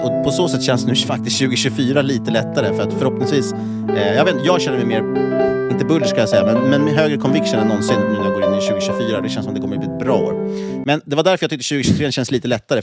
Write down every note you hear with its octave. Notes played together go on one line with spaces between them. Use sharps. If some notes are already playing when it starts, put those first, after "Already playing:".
Already playing: E3 E5
C3
C3
A2
A2
A2
A2
A2
E3
A2 A4
G3 A4
A2 G4
A2
A2
G4
A4
G3
C5
C3 A4
G4
G3
G4
C3
G4
E4
C3 G4
G3 G4
G3 D5
A2 D5
C5
A2
A4
A2
G3 E4
A2 G4
G3 C5
G3 C5
D5
G3
D5
G3
C5
C3
C3
E3
G3 A4
G3
C3